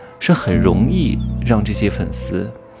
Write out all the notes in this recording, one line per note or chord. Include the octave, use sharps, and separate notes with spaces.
B1 A3